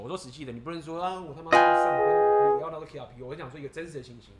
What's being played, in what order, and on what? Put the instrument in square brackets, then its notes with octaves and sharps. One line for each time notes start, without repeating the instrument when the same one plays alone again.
[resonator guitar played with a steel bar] F4 B4 G#5 [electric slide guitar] D#5 G5
[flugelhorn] G#4